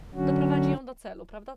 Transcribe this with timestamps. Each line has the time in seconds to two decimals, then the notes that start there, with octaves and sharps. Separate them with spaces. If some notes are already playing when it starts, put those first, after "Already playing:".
0.14 D3 F#3 C#4 F#4